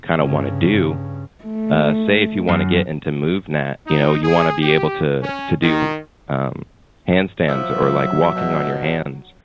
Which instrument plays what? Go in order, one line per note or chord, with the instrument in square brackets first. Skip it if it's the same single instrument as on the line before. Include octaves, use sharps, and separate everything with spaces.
[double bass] G2 C#3
[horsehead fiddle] A3
[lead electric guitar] F#2
[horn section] D#4
G#4
G4
C#4
D#3
[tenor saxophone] F3 [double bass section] F#3 [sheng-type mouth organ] E5
[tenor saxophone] B2